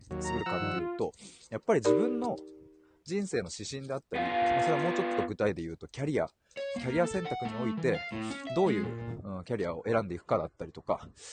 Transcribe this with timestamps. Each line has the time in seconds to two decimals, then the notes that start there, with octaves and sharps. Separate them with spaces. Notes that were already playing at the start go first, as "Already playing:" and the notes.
0.11 D#2 F#3
0.24 A#5
0.46 F3 F#5 E6
0.60 G2 D#3
0.75 F4
1.85 D#4 G4 A#4 D5
4.15 B3 F4
6.57 C#5
6.76 A#3
7.04 A4
7.25 F#5
7.45 A3
7.77 E3
7.95 F5
8.12 A2
8.30 C#4
8.47 E5
8.66 G#3
8.83 A#2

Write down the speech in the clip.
作るかっていうと、やっぱり自分の人生の指針であったり、まあそれはもうちょっと具体で言うと、キャリア、キャリア選択において、どういう、うん、キャリアを選んでいくかだったりとか、